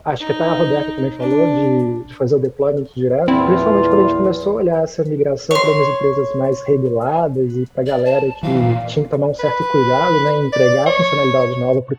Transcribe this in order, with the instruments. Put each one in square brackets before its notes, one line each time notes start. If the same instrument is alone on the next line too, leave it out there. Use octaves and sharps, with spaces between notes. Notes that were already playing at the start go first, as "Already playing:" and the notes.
[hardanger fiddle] D#4
D4
[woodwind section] E2 [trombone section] A#2 E3 [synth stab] C4 E4 [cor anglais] F4
[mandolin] C#5 C6
[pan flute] D5
A5
[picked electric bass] E3 F#3 [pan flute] F5
[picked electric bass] A#2
[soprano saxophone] B4
D5
C#5